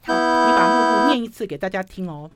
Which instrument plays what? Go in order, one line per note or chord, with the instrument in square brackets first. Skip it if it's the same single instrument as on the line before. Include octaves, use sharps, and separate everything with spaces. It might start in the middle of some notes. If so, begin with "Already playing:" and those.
[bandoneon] B3 E4 G6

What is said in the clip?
好，你把目录念一次给大家听哦。